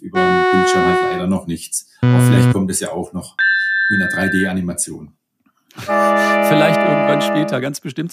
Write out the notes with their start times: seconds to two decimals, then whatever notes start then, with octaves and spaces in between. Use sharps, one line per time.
0.16 F#4
2.03 B2
3.39 G6 A6
5.89 G#3 E4 D5